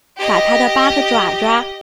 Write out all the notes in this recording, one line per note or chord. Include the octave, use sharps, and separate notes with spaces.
G4 D#5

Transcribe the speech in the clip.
把它的八个爪爪